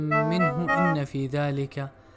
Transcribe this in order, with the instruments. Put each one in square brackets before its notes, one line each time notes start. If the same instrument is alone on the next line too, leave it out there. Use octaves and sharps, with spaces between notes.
[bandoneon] A3 [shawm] E5
[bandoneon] B3 [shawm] E5
[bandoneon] C#4 [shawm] D#5
[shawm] E5
D#5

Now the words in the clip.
منه إن في ذلك